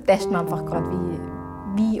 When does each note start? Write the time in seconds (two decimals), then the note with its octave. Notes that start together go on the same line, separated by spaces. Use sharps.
0.20 G3
0.47 D#3
0.74 F2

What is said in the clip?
testen wir einfach gerade, wie, wie